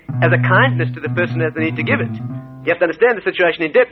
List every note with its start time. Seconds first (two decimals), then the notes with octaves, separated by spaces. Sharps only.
0.09 C3
0.13 B2
1.06 B2
1.17 A#2
1.30 B2
1.58 A#2
1.68 B2
1.78 A#2
1.89 A2
1.99 A#2
2.09 A2
2.20 B2
2.30 C3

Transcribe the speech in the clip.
as a kindness to the person who has the need to give it. You have to understand the situation in depth.